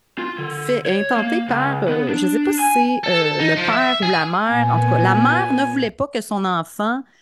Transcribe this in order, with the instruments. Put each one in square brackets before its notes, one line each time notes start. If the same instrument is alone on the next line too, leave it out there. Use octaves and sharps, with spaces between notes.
[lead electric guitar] F4
D3
C#5
A#3
C#2
B3
D4
G#5
[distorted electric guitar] A4
D#4
F3
E5
G#4
[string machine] A#2 B3 [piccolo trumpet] G#5